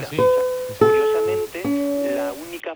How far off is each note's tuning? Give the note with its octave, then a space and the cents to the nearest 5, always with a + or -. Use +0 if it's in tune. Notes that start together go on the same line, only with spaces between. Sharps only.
B4 +40
A4 -30
C#4 +40